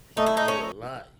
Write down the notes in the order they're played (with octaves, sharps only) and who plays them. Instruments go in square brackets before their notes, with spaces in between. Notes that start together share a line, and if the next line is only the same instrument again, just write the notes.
[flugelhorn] A3 [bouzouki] D#4
[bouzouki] E4
D#4
C#4